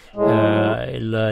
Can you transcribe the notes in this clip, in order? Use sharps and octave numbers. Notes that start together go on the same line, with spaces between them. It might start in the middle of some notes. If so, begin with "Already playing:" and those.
A2 G#3
F#3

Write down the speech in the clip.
Uh, il,